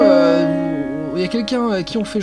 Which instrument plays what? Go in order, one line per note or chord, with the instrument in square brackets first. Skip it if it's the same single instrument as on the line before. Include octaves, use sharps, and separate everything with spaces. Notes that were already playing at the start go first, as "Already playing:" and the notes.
Already playing: [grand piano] C#4 D#4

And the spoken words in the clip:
euh, il y a quelqu'un à qui on fait